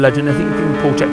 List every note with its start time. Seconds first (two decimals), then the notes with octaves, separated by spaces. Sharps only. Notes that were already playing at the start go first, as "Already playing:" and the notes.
0.05 D3
0.28 G#3
0.51 D3
0.74 D3
0.97 D3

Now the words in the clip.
legend. I think the thing with Paul Chek,